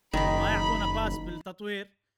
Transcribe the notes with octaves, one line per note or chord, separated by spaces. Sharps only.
F#1 D#3 D#4 B5